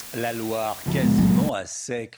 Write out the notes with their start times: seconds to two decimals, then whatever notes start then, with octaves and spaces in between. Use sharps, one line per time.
0.86 F#1 C#2 F3
1.03 A#2 G#3 B3
1.18 G2 C#3 F#3
1.33 C#2 A#3